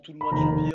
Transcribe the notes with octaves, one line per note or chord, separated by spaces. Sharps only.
B5
F1 D#2 D#3 A#5